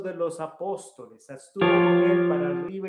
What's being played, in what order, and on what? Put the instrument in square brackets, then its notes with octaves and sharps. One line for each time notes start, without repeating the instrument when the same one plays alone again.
[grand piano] F3 [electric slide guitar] F4 G4 C#5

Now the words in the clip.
de los apóstoles, estuvo con él para arriba